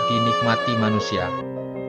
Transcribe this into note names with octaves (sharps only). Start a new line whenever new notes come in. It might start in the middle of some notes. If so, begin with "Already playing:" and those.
Already playing: D5
C#5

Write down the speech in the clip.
dinikmati manusia.